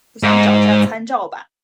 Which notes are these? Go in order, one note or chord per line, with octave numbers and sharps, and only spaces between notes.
G#2